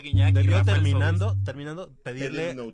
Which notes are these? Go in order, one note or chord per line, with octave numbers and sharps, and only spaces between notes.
G2 C#4